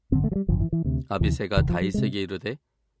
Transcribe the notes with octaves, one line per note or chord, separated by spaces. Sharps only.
G#1 F#2 D3 C4
A3
F#3
G3
G#1 F#2 D3 F3
E3
E3
D2 C3
D2 C3 E3
F1 E2 C3 D#3
F3
F#3
C3 G#3